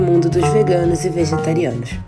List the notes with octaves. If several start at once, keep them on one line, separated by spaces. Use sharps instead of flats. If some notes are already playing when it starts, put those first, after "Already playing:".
Already playing: C#3
D3
D#3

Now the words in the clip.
mundo dos veganos e vegetarianos.